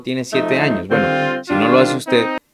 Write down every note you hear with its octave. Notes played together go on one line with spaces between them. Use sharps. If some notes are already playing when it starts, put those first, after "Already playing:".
F3 A3 D#4
D3 G3 C4 F4
D#3 G3 D4 F4
C4 D#4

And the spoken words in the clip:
tiene siete años. Bueno, si no lo hace usted,